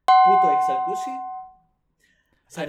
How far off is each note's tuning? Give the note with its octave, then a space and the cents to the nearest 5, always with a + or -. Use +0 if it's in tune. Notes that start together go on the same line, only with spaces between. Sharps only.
F#5 +15 C6 +5